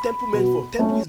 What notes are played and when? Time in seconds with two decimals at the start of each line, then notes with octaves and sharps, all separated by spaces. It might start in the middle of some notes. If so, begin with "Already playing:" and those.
Already playing: B5
0.34 B2
0.79 A3 C#4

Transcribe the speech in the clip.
temple meant for? Temple is